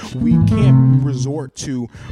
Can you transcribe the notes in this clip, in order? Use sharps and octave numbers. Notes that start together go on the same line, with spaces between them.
A#3
E3
G#2
A3
C3